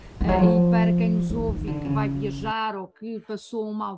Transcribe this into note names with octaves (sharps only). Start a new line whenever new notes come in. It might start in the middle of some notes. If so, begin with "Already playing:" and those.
F3
F#3
F3
E3
D#3
D3
C#3